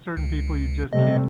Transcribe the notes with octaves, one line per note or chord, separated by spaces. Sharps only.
C#2
C3 G3 A3 D#5